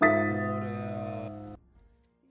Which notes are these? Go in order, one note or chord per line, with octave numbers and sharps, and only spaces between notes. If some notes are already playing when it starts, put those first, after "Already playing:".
G#2 F4 E5 D#6 A6 B6